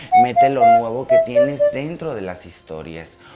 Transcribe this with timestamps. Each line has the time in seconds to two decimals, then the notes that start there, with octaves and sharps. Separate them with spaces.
0.12 F#5
0.36 F5
0.61 F5
1.10 E5
1.35 D5
1.60 D5